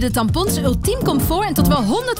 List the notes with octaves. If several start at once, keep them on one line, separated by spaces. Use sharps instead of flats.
F3 A#3 C#4
D#2 C#3 G#3 D#4 G#4
C#3 F3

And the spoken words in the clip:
de tampons ultiem comfort en tot wel